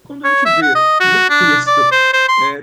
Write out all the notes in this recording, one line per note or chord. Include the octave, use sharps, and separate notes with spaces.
C#5
E5
F#5
D#5
F#4
D4
D5
C5
C5
C6